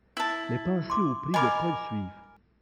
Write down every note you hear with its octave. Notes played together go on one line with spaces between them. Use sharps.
E4 A5
C6 D6
A#4 D#5 G#5 B5 D6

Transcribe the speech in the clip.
Mais pensez au prix de ne pas le suivre.